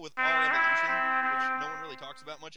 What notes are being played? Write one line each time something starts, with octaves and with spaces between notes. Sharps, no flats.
C4
E4
C4
C4